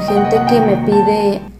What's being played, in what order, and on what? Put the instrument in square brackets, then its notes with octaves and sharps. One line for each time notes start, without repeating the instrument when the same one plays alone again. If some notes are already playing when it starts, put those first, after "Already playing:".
Already playing: [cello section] C3 D#3 F#3 A#3 F#4 [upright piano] D#5
[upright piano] G5
F#5
D#5
F#5
G5
A5